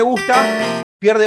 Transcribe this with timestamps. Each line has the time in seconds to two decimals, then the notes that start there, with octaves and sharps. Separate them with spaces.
0.17 G4 D6
0.33 F#3 G3 A3 C#4 D4 A#4
0.59 C3 F3 A#3 C4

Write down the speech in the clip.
gusta pierde